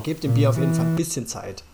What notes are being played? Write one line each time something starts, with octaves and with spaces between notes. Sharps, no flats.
A#2
E3